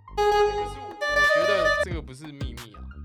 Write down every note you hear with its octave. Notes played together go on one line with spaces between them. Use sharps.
G#4
G#4
D5
D5
D#5
D5
D#5
D5